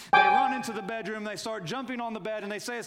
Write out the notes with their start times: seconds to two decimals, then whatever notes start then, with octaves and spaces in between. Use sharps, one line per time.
0.13 G5 G#5 D6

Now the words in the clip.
They run into the bedroom, they start jumping on the bed, and they say, It's